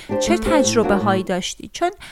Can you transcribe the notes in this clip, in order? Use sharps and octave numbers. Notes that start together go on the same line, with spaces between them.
D4 G4 C5
A3
D4 G4 C5
A2
F#3 A#3 D4 F#4
A2